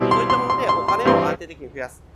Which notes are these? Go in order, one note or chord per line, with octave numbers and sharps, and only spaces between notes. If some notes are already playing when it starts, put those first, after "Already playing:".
Already playing: B2 G3 C4 E4
C6
C6
C6
C6
C6
G2 E3 G3 C4 C6